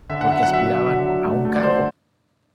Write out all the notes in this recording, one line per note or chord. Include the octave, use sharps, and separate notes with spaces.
D3 E5
F#5
D3 E5
F#3 F#5
E5
F#3
D3 E5
F#3
A3
A3
D5
D3 C5